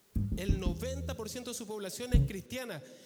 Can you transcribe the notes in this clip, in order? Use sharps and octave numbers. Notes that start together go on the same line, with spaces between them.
G2
F#2
F#2
E2
C#3